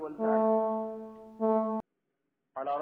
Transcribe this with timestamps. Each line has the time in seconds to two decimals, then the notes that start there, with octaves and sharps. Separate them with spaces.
0.20 A3
1.41 A3